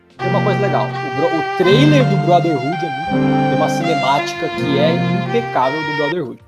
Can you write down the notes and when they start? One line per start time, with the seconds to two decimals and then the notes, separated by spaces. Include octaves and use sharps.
0.19 C3 F3 A#3 G4
0.92 G4
1.64 D3 G3 A#3 C5
2.00 F5
2.73 G5
3.09 D3 G3 C4
3.82 F5
4.19 F4
4.55 C3 F3 A#3
5.27 G4
5.63 A#4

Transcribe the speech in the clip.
Tem uma coisa legal. O, bro- o trailer do Brotherhood é muito bom. Tem uma cinemática que é impecável do Brotherhood.